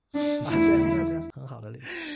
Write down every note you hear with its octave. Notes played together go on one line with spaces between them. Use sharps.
D4
E2 D3 F3 A3 E4